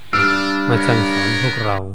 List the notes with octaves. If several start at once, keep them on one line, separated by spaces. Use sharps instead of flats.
G2 D4 E6 F6 D7
B3 A#4 C#5